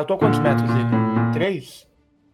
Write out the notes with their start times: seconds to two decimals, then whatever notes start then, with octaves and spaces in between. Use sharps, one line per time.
0.21 A#2 D3
0.45 A#2
0.69 A#2
0.93 A2
1.16 A#2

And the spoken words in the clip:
Eu tô a quantos metros dele? Três?